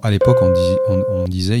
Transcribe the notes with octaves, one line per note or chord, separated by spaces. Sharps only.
C5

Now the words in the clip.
à l'époque, on, disait